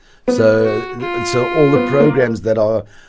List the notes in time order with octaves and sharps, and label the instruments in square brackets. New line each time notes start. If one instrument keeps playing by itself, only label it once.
[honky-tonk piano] B3
[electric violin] F#4
F4
[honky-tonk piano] B3
A#3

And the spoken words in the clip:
So, so all the programs that are